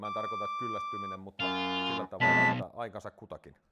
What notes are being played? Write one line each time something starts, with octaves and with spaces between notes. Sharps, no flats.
D6
F#2 F4
B1 F2 G#3 A5 B6